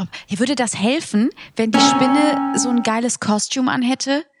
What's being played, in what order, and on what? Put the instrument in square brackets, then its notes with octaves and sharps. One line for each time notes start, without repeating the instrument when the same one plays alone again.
[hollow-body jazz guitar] C#4 [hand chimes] G5 A#5 E6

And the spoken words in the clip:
Würde das helfen, wenn die Spinne so ein geiles Kostüm anhätte?